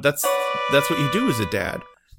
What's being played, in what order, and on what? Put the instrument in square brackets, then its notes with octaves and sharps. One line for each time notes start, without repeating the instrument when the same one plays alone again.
[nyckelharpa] B4 [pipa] C#5 F#5 [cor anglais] D5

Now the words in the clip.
That's that's what you do as a dad.